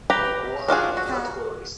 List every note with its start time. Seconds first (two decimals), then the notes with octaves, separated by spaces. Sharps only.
0.10 G4 B4 A#5
0.68 D4 F4 F#4 G#4
0.97 F#4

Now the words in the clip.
終わったところです。